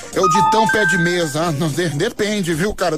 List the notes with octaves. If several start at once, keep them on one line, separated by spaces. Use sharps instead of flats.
D#6
A5
A5
A5
G6